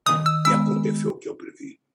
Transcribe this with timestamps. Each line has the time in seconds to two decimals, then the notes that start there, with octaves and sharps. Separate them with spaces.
0.06 D#3 D#6
0.26 E6
0.45 G#3 B3 E6